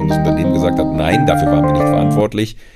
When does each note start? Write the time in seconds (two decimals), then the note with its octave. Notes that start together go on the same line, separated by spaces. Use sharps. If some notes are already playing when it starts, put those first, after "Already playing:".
Already playing: D#3 G3 A#5
0.10 D#4 G5
0.28 D#4
0.44 C4
0.61 D#4
0.79 D#4
0.95 D#4
1.12 D3 G5
1.29 D3 F5
1.46 D4 D5
1.63 D3 C5
1.80 D3 D5
1.97 A3